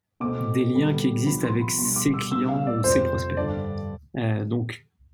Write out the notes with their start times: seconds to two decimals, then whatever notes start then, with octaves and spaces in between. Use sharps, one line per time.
0.20 B2 A3 C4 D6
0.74 D3 G3 B3 D4
1.26 C3 F3 B3 D4 B5
1.44 C6
1.61 B5
1.79 B2 G3 D4 C6
1.96 D6
2.14 E6
2.31 B2 G3 B3 D4 E6
2.48 F5
2.67 D5
2.84 F2 C3 F3 C5
3.37 G2 D3 G3 D4 D5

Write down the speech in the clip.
des, liens qui existent avec ses clients ou ses prospects. Euh, donc,